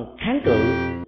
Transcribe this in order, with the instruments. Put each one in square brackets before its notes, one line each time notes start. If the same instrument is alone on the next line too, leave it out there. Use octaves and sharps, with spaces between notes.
[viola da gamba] F2 [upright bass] B2 [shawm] G4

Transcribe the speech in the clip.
kháng cự,